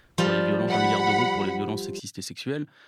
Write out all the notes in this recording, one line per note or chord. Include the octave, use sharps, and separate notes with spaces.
F3 G3 F4
F#5 B5